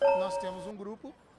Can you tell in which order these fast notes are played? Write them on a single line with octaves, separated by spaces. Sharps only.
C#5 A5 A#5